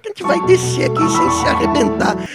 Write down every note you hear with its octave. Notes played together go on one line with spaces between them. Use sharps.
F#3 A5 C#6
B2
B2
A3
E6
E3 A5 C#6
B5 E6
E2
A5 C#6
A2 F#5 B5
A5 C#6
E3
E5 A5
A3
F#3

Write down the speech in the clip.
que a gente vai descer aqui sem se arrebentar